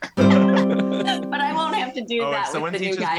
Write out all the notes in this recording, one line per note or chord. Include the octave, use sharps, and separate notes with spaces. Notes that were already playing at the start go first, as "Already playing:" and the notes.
G3 C4 E4 F4 C5